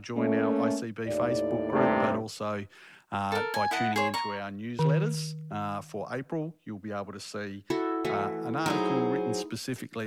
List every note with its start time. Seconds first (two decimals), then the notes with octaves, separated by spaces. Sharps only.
0.16 A3 A#3 C#4
1.07 D#2 A2 D5
1.72 G2 C3 A3
3.32 A4 A#4
3.54 G#5
3.71 E4 D#5 F#5 A5
3.96 G#4 C5 C#5
4.14 A#5 C#6
4.79 D#3
7.70 E4 F#4 A4
8.05 E3 A3 F#4
8.66 F#3 D#4 E4 G#4 C5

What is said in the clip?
join our ICB Facebook group, but also uh, by tuning into our newsletters uh, for April, you'll be able to see uh, an article written specifically